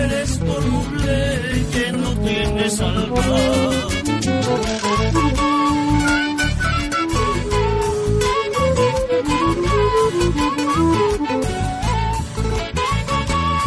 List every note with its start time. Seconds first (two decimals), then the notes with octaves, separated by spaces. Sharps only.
0.24 C4
0.39 E3
0.55 D3
0.71 E3
0.88 D3
1.45 E3
1.51 D3
1.82 F3
2.13 G#3
2.77 A3
2.93 A3
3.09 B3
3.23 C4
4.02 D4
4.20 D4
4.24 C4
4.44 B3
4.59 G#3
4.65 A3
4.81 G#3
4.97 A3
5.13 E4
5.21 D4
5.30 C4
5.38 D4
6.76 D4
6.97 E4
7.18 A4
7.26 G#4
7.34 F4
7.42 G#4
8.35 A4
8.44 G#4
8.55 B4
8.60 C5
8.76 B4
8.91 C5
9.08 B4
9.23 D4
9.39 E4
9.55 F4
9.71 G#4
9.91 A4
10.12 F4
10.33 D4
10.51 C4
10.55 D4
10.75 E4
10.97 G#4
11.18 D4
11.28 C4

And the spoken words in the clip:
que no.